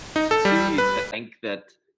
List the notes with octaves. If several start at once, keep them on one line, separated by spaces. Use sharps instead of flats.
D#4
A4
G3
B4